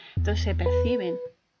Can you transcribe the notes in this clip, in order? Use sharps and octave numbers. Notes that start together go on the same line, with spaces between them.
E2
B4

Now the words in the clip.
Entonces se perciben